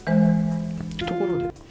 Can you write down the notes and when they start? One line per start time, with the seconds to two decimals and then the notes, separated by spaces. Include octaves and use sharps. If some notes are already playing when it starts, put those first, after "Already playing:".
0.07 E3 G#3 C5
1.01 F4